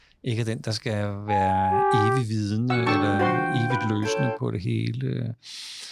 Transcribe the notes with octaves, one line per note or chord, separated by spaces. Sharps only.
G#5
G4
F#2 E3 F#4 F#5 G#5 E6
D3 F#3 D4 G5 A5 C#6 E6 G6
F4 F#4 C5 C6
B4
F4 A4 C#5 G5